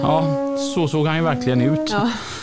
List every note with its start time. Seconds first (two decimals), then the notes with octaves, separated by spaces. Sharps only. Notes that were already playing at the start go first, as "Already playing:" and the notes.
Already playing: C#4
1.19 B3
1.56 D#4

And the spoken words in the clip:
Ja, så såg han ju verkligen ut. Ja.